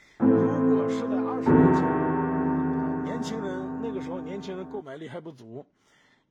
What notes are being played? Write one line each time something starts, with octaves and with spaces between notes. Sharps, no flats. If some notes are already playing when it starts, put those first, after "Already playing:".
A2 E3 C4
E2 C3 D#3 F#3